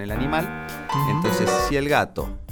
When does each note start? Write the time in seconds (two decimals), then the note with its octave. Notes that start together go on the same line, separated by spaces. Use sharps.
0.16 D#2
0.89 A5 B5 C6
1.24 F3 F#3 B4
1.47 F#4 A#4 B4 D5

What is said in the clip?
el animal. Entonces, si el gato